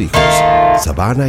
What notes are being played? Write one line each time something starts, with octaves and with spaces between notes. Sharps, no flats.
D#3 A3 A#3 F4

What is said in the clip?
hijos, Savannah